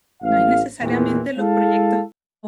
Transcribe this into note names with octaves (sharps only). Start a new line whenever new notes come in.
A1 F5
E2 A#2 D#3 E3 C4
G#3 E4 A4 F5